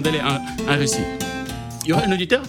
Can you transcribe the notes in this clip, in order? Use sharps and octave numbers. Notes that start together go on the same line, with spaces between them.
B3
G5
A3
C4
C4
A#2
G5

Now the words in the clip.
d'aller en, en Russie. Il y aura un auditeur?